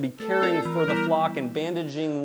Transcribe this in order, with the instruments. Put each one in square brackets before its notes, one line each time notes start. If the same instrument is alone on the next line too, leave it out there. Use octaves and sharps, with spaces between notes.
[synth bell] A3 [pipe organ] A4
[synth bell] C4 F4 A#4 D5
[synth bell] E3 [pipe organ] A#4
[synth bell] G3 B3 E4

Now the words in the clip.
be caring for the flock and bandaging